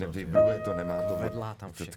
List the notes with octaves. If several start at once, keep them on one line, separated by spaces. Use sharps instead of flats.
D#5